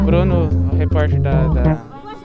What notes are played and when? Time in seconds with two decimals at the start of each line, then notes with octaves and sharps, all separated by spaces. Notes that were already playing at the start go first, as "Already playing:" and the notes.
Already playing: C#2 G3
0.11 C#3
0.32 F2
0.51 F2
0.72 F2
0.91 F2
1.12 C#3
1.32 C2 D#3
1.52 C2
1.65 D#3